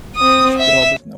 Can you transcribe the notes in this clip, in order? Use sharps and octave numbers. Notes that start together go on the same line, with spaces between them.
C4 D#6
E5